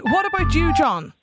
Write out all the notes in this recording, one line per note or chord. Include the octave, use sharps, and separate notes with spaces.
A5 A6
F1 D6
G5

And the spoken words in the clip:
What about you, John?